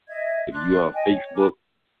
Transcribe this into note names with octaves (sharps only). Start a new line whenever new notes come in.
D#5 E5 G#6
D4 C6 F#6
D#5 G5 G#5
C#5
D4 A#4 G#5 D6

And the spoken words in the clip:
If you're on Facebook,